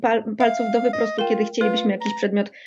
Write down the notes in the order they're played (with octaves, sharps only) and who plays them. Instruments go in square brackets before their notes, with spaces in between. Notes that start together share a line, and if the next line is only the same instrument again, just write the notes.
[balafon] E5 [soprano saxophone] F5
[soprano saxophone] D#5
[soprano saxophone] F4 [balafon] A#4 G5
[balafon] A3 B4 [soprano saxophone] F4
[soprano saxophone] A#5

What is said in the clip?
palców do wyprostu, kiedy chcielibyśmy jakiś przedmiot